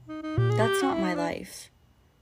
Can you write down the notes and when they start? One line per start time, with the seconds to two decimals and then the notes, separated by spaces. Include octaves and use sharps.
0.08 D#4
0.23 D#4
0.38 A#2 G4
0.50 G#4
0.61 G4
0.81 F#4
0.93 E4
1.04 D#4
1.16 D4